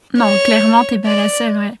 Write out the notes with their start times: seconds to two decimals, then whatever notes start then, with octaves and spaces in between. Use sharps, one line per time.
0.19 C#5
1.06 D5